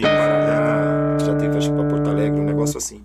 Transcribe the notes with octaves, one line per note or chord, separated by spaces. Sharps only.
D3 D#5